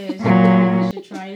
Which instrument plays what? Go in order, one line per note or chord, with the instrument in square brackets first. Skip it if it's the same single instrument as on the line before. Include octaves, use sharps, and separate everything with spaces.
[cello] A#2 F#3